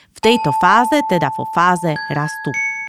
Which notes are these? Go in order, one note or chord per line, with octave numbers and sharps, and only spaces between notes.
A5
G#6
C#7